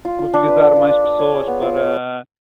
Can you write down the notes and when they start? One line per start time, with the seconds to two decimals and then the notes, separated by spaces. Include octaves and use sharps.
0.05 F4
0.19 F4
0.34 D4
0.48 B4
0.62 A4
0.76 F4
0.91 D4
1.04 F5
1.19 C#5
1.33 G#4
1.47 B3
1.62 F4
1.77 C#5